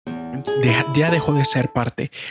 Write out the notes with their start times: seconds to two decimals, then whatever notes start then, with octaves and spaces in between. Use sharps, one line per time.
0.07 E2
0.47 G#4
0.68 E4
1.08 A4